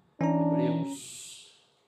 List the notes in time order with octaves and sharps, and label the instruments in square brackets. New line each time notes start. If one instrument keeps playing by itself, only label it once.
[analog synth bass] E3 [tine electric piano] C#4 A#5 [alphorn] D4